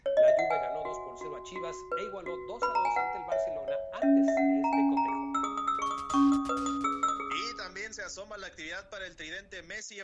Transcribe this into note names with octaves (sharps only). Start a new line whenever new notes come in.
C#5
D#5
E5
F#5
B4 G#5
F#4
F#4
F#4
B4
F#4
B4 B5
A#5
G#5
B4 F#5
C#5 E5
C#5
C#4 E5
E5
C#4 F#5
A#5
C#4 G#5
A#5
G#4
E6
G#4 D#6
D#6
E6
G#4 C#6
D#6
D#6
C#4 C#6
D#6
B4 D#6
D#6
G#4 E6
E6
D#6
G#4
D#6